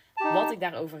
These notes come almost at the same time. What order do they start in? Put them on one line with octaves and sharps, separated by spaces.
A5 G4 D#4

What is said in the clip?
wat ik daarover